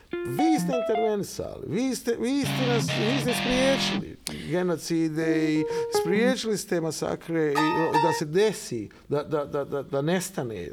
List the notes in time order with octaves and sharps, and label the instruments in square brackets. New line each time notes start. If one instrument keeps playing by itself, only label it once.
[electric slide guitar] F4
F#5
F3
E5
F5
[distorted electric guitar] C#3 G3
C#2 D#4
G3 F4
[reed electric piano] E4
A#4
A#4
G#4
G3
[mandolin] D#5 A5 A#5 D#6
A#4 A5 A#5